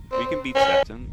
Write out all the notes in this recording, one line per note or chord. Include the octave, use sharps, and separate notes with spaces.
C4
C#4